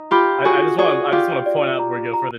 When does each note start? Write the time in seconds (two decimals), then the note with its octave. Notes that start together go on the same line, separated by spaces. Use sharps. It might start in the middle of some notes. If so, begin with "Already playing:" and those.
Already playing: D#4
0.11 F4 G4 B5
0.45 F#4 G#4 G#5
0.78 F#4 G#4 D5
1.12 F4 G4 F5
1.46 D5
1.79 A#5
2.13 A#5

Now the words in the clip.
I, I just want to I just want to point out before we go further